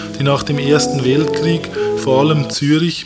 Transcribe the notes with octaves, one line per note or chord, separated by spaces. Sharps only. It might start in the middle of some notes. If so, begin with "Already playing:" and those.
Already playing: G#2 E3
F#2 C#3 E3 B3
A4
A2 E3 G#4
A4